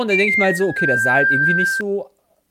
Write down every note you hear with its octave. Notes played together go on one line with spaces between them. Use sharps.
D7
C7
A#6
G#6
G6